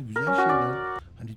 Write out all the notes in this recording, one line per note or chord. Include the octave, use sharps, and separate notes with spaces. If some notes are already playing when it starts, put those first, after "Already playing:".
A#4
C#4
F#4
D5